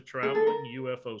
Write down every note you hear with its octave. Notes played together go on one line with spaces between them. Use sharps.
G#4
A4
A#4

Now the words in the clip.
traveling UFO